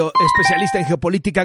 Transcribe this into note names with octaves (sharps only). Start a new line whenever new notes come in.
C6
B5
A#6
G5